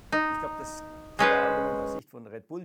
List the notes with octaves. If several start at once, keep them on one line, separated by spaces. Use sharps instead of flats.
D#4
G#3 C#4 B4 C5